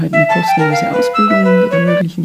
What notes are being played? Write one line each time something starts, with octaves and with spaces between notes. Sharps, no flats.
E5
A5
G5
A#4
F5
B4
E6
E5
B4
C#5
D5